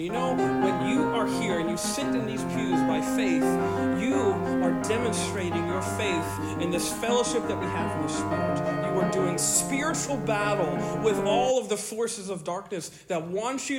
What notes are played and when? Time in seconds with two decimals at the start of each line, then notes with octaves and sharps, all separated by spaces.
0.09 F3
0.15 G#4
0.26 C3
0.38 G4
0.44 C3
0.62 G#3 G#4
0.79 C3
0.97 G#3 A#4
1.14 C3
1.31 F3
1.50 G#3
1.67 G#3
1.84 G#3
2.01 C3
2.19 C3
2.37 F3
2.54 C3
2.71 C4 G#4
2.89 G#3
3.06 C4
3.24 C4
3.41 F3 G4
3.59 G2
3.76 C4
3.94 C4
4.11 G2 G4
4.29 F3
4.46 C4
4.64 G#3
4.81 G2
4.99 F3
5.16 G2
5.34 G2
5.51 G#3 G#4
5.69 G2
5.86 G2
6.04 G2
6.21 G2
6.38 D#3
6.56 D#3
6.74 G#3
6.91 G#3
7.08 G#3
7.26 D#3
7.44 G2
7.61 G2
7.79 G#3
7.96 D#3
8.14 G2
8.31 F3 D#5
8.48 D3
8.66 D3 D#5
8.83 F3
9.01 G#3 D#5
9.18 D3
9.36 D3
9.54 F3
9.71 G#3
9.89 D3
10.06 D3
10.24 D3
10.40 D3 D#5
10.58 F3
10.76 G#3
10.94 D3
11.11 G3
11.28 D4